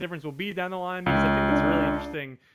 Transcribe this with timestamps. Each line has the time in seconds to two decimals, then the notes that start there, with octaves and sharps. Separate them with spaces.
1.06 C#2
1.51 D4